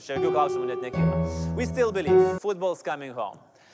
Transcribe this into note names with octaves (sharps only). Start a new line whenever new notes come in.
F#4 G4
E2 A#2 E3 C#5
F#3 F#4 C#5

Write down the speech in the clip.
Čia jokių klausimų net nekyla. We still believe. Football's coming home.